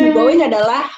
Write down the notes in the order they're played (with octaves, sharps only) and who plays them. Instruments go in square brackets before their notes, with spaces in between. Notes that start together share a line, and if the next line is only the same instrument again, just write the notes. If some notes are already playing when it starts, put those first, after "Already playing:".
Already playing: [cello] D#4